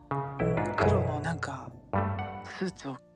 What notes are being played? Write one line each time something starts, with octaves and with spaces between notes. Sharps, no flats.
C#3
B1 E4 G5
G#2 D4 F4 F#4 B4
B1 F#2 C#3 E4 G#4 A5
G2 G3 A3
F#5